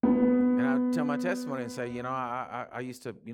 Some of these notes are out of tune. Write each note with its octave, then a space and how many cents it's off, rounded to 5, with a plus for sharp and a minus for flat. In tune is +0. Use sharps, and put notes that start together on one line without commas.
B3 +15